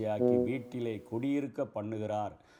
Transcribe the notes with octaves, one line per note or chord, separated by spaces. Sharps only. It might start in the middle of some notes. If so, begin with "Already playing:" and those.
B2